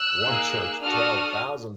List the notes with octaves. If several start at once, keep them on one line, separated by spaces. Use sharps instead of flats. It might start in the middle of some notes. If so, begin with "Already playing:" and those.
Already playing: E6 F#6
A#3 D#4 G#4
D4 F#4 A4 D#6 F6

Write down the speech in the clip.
one church 12,000